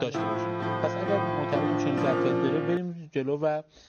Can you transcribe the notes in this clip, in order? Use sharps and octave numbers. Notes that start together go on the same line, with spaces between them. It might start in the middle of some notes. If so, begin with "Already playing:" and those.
A2 F3 E4
A2 F3
A2 F3
A2 F3 D4
A#2 F3 C#4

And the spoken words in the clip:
داشته باشیم پس اگر معتقدیم چنین ظرفیتی داره بریم جلو و